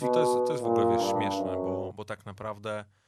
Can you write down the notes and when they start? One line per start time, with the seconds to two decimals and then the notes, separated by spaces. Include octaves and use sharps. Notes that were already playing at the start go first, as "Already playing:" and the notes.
Already playing: B2
0.62 A#2
0.99 G2
1.39 F#2